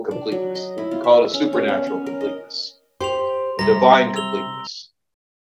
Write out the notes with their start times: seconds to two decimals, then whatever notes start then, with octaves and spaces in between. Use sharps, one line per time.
0.11 D4
0.32 F#3
0.55 D#5
0.78 E4
0.91 F4
1.04 E5
1.33 C#4
1.53 C#4
1.68 B3
1.87 C#4
2.06 A#4
2.21 D#5
3.01 G4 C5 C6 F7
3.59 C3 G3 A#5 A#6
4.16 E6 F7 G7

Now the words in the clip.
completeness. We can call it a supernatural completeness, a divine completeness.